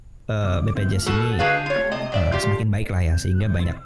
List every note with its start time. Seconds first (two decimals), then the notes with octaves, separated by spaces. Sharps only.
1.06 B2 F#4 A4
1.39 G#3 D4 F#4 G#4 B4 F5
1.66 F4 C#5
1.92 C3 D#5
2.12 F#3 D5 E5
2.32 F4 G4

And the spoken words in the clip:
eh, BPJS ini eh, semakin baik lah ya sehingga banyak.